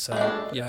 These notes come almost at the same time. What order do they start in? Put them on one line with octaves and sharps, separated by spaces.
A3 G#3 D4